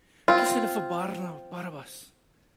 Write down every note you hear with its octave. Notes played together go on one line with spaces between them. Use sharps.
C4 F4